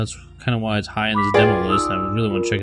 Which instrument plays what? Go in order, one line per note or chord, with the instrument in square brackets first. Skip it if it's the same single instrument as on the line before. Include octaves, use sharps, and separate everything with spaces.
[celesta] B5 D6 B6
[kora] F4 G#4 D5 [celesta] B4 G5
[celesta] D#4 D#6 E6
F4 A#4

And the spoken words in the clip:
that's kind of why it's high on this demo list. I really want to check